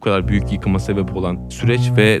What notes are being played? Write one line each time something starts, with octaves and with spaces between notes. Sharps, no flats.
B1
B1
B2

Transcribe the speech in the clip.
kadar büyük yıkıma sebep olan süreç ve